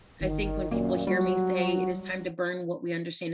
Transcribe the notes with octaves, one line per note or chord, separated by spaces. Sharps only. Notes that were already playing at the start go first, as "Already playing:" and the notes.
G1 D#3
F#2 A#2 A#3
F#3 G3 F#4